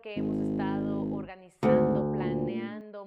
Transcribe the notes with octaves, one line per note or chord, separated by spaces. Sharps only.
G#1
G#1 D2
A#2